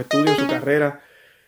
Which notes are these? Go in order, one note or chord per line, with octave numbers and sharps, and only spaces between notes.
D#5
G#4
C#4
D#4